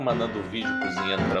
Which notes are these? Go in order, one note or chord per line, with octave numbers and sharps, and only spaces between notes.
F#1 F#3
C4 F#6
F5 C#7
F5 B5 C6 E6 F6 G#6
F2 A#2 C#3 G#3 A#3 C4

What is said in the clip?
mandando vídeo cozinhando pra